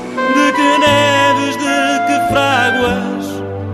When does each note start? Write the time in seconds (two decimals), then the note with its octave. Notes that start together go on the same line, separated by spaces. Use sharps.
0.17 C5
0.54 B5
1.67 F5
2.51 G5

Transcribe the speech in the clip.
de que neves, de que fráguas,